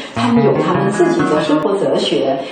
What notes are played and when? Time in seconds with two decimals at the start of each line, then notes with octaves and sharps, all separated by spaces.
0.17 A#2
0.36 C#3
0.55 D#3
0.74 C#3 E3
0.94 E3 G#3
1.19 D#3 F#3
1.37 E3
1.46 D#3